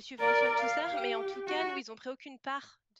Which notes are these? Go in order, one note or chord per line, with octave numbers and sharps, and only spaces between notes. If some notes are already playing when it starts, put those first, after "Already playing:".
A#4 D5
F5
G4
F#4